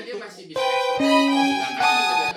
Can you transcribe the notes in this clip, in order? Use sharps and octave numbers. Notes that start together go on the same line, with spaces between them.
B4 C5 G5
C#4 D#5 B5
G5 G#5
F#5 G#5 A5 D#6